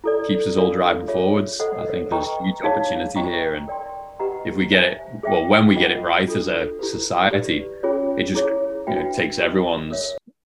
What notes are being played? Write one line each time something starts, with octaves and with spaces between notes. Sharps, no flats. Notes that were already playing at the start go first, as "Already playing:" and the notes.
E4 A4 D5
D4 F4 A4 D5 F5
F4 G#4 C#5 E5
A4 C5 D#5 F#5
B4 D#5 G5 A#5 C#6
D#4 G#4 C#5 F5 A5
C5 D#5 G5 A#5 C#6
A#4 D5 G5 C6
G4 B4 D#5 F#5 A#5
C5 E5 G#5
G#4 C5 E5 G5
F4 G#4 C5 D#5 F#5
D4 F4 A4
E4 G4 B4
G4 B4 D5
C#4 F4 G#4 C#5
E4 G#4 C#5
D4 F#4 B4 E5 G5
G4 A#4 D#5
A#4 C#5 E5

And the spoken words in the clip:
keeps us all driving forwards. I right think there's huge opportunity here. And if we get it, well, when we get it right as a society, it just you know takes everyone's